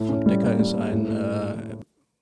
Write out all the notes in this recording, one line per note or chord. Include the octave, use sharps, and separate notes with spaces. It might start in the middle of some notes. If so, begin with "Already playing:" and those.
Already playing: A2
C#4
G3
A#3
G3
A#3
A2
A3